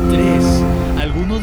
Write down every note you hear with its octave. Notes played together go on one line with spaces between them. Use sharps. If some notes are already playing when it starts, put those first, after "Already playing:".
Already playing: F2 C3 F3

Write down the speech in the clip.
tres, algunos